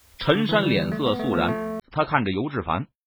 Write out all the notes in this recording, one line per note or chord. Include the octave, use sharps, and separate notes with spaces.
D3
E3
G3
A3
B3
A3
F3
A3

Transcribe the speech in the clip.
陈山脸色肃然，他看着尤志凡。